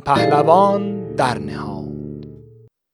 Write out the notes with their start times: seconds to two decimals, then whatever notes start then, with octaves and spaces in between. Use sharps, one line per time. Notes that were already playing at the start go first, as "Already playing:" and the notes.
0.16 A#2 E3 G3 D#4 G#4 A4 D5 F5
1.06 D2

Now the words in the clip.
پهلوان در نهاد